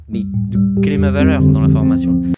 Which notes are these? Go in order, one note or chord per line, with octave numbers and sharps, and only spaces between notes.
G3
A2
G3
G4
F2
C4
D3
F3
C4
F3